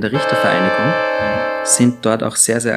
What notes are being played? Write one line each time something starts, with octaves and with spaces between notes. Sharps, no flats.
C#4 D#4 A4 C5 D5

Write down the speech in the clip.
der Richtervereinigung, sind dort auch sehr, sehr